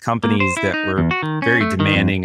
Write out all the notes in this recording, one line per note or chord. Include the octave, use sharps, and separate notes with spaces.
A#3
C5
E4
D#4
E2
F#4
D#3
C#4
A3
D#3
F2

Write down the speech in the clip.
companies that were very demanding